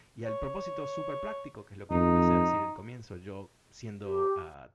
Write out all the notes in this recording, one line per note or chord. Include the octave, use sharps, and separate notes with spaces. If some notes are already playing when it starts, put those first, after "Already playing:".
C#5
F2 D#4
G4